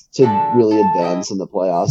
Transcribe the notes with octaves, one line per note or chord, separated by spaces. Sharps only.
G#3 A3 D4 F#4 G4 A4
F4 A4
E3 E4 D#5 G5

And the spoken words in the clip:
to really advance in the playoffs.